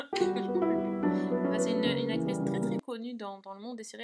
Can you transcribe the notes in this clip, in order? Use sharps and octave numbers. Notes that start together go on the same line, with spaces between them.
G4
G3 F#4
B3
F#4
E4
G3
F#3 D4
B3
C#4
B4
C#3 A#3
E3
G3
C#3
G3
A#3